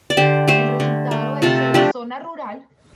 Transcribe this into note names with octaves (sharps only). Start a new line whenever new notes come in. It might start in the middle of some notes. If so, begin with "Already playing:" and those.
D5
D3 G4 C5
A3 G4 C5
D3
A3
C3 F4 A4
F3 A3 D4 G4